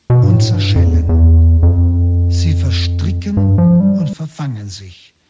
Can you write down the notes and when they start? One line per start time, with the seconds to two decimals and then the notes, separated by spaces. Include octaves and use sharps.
0.10 B2
0.23 G2
0.32 A2
0.54 G2
0.76 F2
0.86 E2
1.09 E2
1.63 F2
3.37 G2
3.58 F3
3.80 G3